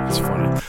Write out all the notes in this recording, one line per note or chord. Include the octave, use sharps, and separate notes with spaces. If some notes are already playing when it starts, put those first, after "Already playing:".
Already playing: C2
C3 E3
C2
C3 E3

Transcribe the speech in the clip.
that's funny.